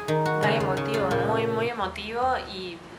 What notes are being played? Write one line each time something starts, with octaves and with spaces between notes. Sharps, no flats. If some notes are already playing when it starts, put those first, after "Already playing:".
Already playing: G#4
D#3
F#4
C#3
F4
C#3
F4
A#2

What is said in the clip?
muy emotivo, ¿no? Muy, muy emotivo y